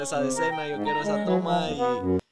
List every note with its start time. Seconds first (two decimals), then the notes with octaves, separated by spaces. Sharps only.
0.12 C3
0.36 A#4
0.51 G5
0.72 G#2
0.87 A#5
1.03 G#3
1.24 F#3
1.44 F3
1.63 E2
1.77 B3
1.98 F#2